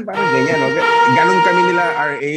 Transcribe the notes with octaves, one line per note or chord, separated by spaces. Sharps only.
A#4
A#4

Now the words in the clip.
Parang ganyan, no? Ga- Ganon kami nila R.A.